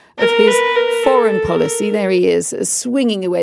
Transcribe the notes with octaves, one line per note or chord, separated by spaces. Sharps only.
A#4
B4
A#4
A4
A#4